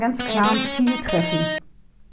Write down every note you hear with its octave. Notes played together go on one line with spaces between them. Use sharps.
B3
A3
B3
C4
C#4
D#4
D#4
D#4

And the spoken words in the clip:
ganz klaren Ziel treffen.